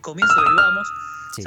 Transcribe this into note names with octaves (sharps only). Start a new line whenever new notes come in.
F6
E6
D#6
E6
F6